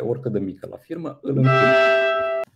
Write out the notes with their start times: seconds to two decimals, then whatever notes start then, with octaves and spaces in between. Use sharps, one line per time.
1.44 G4 E5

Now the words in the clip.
oricât de mică la firmă, îl încurcă.